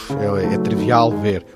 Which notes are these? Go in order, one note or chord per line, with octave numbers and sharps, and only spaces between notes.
C#3
F#3 A3
D#3
G#3